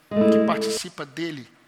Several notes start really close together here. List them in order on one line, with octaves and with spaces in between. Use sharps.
G#3 A3 E4